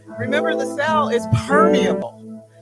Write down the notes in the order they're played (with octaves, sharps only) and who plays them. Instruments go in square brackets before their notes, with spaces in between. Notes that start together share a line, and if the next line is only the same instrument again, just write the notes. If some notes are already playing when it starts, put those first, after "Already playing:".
[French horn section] A3 C4 E4 G4 B4
[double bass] A3
A3
[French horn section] F#3 B3 D4 A4 [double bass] G3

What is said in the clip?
remember the cell is permeable.